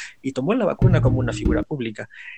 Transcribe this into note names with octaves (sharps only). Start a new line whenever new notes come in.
A#2
D#4
D#4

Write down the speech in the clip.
y tomó la vacuna como una figura pública.